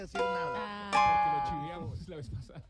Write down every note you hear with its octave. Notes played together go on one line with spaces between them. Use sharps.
B4 F5
D5 G#5 C6